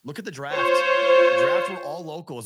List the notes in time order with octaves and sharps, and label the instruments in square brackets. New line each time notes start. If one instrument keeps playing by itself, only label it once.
[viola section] F4 C5 C#5